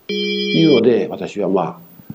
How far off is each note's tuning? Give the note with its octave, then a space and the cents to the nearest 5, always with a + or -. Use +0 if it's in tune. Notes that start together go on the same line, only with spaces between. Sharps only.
G3 +0 F4 +0 G#4 +0